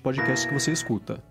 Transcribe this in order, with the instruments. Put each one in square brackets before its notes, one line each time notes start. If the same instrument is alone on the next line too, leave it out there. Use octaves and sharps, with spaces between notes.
[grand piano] B2 A#3 E4 [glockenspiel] A#6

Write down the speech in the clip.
podcasts que você escuta.